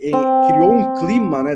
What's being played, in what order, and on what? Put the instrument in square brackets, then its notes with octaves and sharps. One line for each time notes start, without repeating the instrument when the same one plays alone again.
[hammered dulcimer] C4